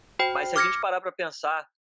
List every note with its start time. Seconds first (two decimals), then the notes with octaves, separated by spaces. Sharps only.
0.19 F#4 C5 G5
0.56 D6 F6 G#6 A#6 C#7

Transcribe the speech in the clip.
Mas se a gente parar para pensar,